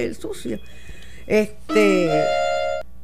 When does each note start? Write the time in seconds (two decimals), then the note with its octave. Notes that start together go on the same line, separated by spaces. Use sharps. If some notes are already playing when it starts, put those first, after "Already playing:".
1.69 D#4 E5
2.08 C#5 D#5 F5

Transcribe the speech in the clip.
y el sucio. Este